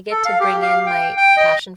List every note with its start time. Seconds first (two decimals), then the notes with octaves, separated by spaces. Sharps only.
0.11 A4
0.25 F5
0.40 G4
0.62 F5
0.86 G5
1.17 G5
1.37 D#5